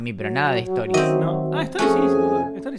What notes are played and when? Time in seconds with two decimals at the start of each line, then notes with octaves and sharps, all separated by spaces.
0.15 F#3
0.94 D#3 C4 F#4 D#5 E5
1.79 F2 A3 C#4 F#4 G#4 G#5 F#6